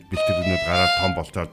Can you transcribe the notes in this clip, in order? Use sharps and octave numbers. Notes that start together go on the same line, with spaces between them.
D#5
E5
F5